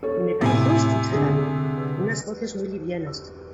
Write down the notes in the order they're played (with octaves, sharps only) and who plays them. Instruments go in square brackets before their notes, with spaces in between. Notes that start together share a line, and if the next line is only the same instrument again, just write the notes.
[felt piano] A4 C#5
[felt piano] A2 [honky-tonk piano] C3 G#5
[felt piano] D3 G#4